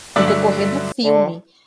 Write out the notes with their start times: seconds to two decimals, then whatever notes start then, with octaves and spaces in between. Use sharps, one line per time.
0.16 G2 D3 F#3 A3 D4 D5 E5
0.28 E5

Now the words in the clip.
no decorrer do filme,